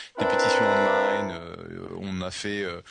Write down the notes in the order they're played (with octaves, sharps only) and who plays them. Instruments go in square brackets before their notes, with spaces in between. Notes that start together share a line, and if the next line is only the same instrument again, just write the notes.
[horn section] C4 D4 E4 A#4 B4